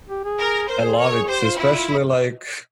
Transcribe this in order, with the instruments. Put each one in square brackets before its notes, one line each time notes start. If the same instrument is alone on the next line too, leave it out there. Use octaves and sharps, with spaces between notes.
[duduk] G4
G#4
[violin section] A#4
[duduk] A#4 [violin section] C5
[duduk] G#4
[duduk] A#4 [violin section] C#5
[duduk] G#4
[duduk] G4 [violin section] C5
[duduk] F4
[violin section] E4 [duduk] F4
[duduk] F4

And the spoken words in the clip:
I love it, especially like